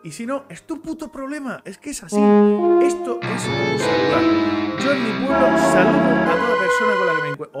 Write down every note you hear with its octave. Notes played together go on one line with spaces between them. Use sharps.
G#3
F4
B1
G2 A#2 C#3 A4
D#4 E4 B4 C5 G#5
E4 E6
G3 C4
D#2 F#3 A3 C#4 E4 C#5
B4 C6 F#6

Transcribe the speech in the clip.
Y si no, es tu puto problema. Es que es así. Esto es como saludar. Yo en mi pueblo saludo a toda persona con la que me encuentro.